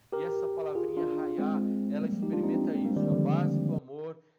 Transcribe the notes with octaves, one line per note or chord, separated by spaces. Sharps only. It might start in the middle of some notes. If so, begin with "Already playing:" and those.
G4 A#4
F4 G#4
D4 F4
G#3 C4
G3 A#3
F3 G#3
D#4 G4
D4 F4
C4 D#4
C4 D#4
A#3 D4
G#3 C4
G3 A#3
D#3 G3
D3 F3